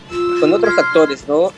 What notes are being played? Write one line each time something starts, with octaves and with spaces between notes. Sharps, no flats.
F4 E6
C6 F6 G#6